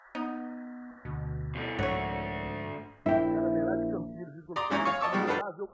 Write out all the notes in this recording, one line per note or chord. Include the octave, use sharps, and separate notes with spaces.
B3 D#4
D2 B2
E2 A3
C2 G#2 D3 F3 F#3 A3 C4 C#5
A#1 E4 E5 G5
D5 A#5 C6 D6 D#6
G#2 E3 C#4 A#5
C#5 F5 G#5 C#6
D#5 A5 C#6 D6 E6
B2 D#3 G3 G#3
D4 F4 F#4 A4 B4 C5